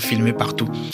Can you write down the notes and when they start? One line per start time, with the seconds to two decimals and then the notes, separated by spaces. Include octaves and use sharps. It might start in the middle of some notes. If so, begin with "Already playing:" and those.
0.04 C4
0.19 G#3
0.36 D#3
0.52 D#3
0.68 A#2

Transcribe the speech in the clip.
filmer partout.